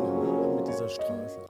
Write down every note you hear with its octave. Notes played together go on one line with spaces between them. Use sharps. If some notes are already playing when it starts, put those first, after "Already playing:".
Already playing: F2 C#3 F#3 A#3 C#4 F4 F#4
G#4
A#4
C#5
D#5